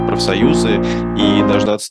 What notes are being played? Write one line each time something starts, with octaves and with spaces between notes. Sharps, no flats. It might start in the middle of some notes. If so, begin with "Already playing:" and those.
Already playing: A#1 A#2 F3 G5
A#1 A#2 F3
G#2 G3 C4 D#4
C5
C5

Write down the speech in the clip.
профсоюзы и дождаться